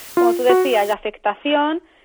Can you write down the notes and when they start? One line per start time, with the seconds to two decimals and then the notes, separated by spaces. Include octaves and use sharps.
0.17 F4
0.49 F#4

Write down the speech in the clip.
como tú decías, de afectación